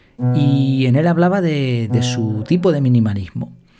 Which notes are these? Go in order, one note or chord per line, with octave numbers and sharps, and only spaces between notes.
B2
B2